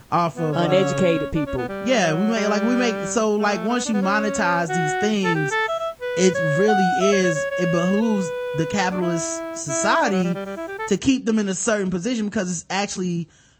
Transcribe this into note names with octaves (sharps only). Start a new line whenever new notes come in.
B3
C#4
C#4
D4
C#4
B3
G3
F#3
G3
A3
A3
B3
D4
B3
C#4
F#4
A4
G4
A4
E5
E5
B4
C#5
F#5
E5
C#5
C#5
C#5
C#5
B4
D4
E4
E4
D4
F#3
G3
G3
G3
E4
G4
A4